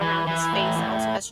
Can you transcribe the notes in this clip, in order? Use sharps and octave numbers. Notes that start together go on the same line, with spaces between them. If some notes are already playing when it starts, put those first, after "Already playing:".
E3
E3
A2
A2